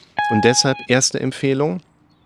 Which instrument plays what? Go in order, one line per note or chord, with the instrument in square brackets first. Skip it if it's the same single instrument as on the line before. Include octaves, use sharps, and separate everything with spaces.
[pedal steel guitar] G#5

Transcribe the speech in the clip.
Und deshalb erste Empfehlung